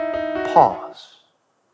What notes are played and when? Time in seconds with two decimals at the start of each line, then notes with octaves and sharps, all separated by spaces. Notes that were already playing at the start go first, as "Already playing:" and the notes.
Already playing: D#4 E4
0.14 D#4
0.35 F#4
0.58 E5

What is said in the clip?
pause.